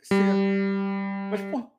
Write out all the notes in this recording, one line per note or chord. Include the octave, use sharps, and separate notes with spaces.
G3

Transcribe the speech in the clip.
ser. Mas, porra,